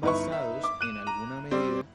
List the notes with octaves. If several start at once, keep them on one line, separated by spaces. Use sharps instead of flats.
G1 D#4 E4 B4 C#6
E5
D6
F#6 D#7 E7
A#5
G3 C4 D5